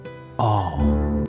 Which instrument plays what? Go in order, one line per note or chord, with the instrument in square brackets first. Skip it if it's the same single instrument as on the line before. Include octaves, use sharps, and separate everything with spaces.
[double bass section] D2